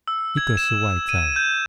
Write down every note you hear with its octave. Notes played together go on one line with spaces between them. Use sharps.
E6
G#6
E7
D#7
G6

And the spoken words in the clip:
一个是外在，